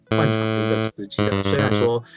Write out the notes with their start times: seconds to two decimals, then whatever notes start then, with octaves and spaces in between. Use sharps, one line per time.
0.11 A2
1.19 G#2
1.32 G2
1.45 G2
1.58 G#2
1.72 G#2